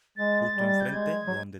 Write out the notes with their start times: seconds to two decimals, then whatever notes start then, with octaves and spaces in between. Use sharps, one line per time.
0.17 G#3 A6
0.43 A6
0.55 G3
0.68 A6
0.81 G6
0.93 G#3 G#6
1.27 F#3